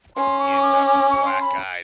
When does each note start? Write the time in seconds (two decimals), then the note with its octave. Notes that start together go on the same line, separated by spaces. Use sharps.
0.16 C#4 C6
0.39 C#6
0.62 D6
0.86 D6
1.10 C#6
1.26 C6
1.41 B5